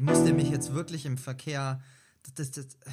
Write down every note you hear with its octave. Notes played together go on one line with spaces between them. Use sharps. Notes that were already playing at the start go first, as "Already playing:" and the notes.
E2 B2 E3 B3 D4